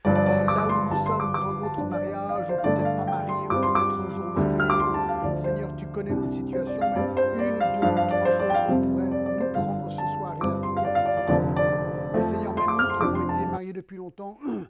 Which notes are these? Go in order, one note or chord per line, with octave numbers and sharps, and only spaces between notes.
G1 G2 F3 D5
D5
D5
D6
D6
C6
G1 G2 G3 A5
C6
D6
D6
A5
G2 F3 D4 D5
D5
D5
F5
D5
C5
F5
G2 D3 A3 D4 D5
D5
F5
G5
C6
G2 G3 C4 D6
C6
D6
D2 D3 G3
F6
D6
C6
A5
F5
D2 D3 F3 D5
C5
C2 C3 G3 D4
C5
D5
F5
G2 G3 C4 D5
C5
D5
F5
G2 F3 D4 F5
F5
D5
C5
D5
G5
F5
F2 C3 G3 C4
D5
D5
C5
G1 G2 D3 F5
A5
G1 G2 G3 C4 D6
C6
F5
D5
F5
D5
D5
F1 F2 D3 F3 D5
D5
F2 F3 A3 C4
C6
D6
F6
C6
F1 F2 F3 D4 D6
C6
A5